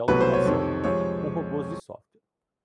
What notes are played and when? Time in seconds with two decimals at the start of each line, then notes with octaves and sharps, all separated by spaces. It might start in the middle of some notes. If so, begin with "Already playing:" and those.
0.08 C2 B2 F#3 A3 B4
0.21 C5
0.33 C#5
0.45 F2 C3 D#3
0.84 C3 F3 G#3 C#5